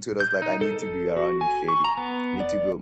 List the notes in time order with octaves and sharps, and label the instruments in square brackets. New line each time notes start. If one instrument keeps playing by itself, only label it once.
[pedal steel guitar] G6
D#4
A4
A4
F#4
G#5
C#6
A#5
B3
D5